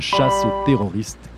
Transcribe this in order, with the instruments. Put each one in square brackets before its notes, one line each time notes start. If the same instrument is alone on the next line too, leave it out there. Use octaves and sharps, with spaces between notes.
[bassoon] G3 [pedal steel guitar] B5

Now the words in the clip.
chasse aux terroristes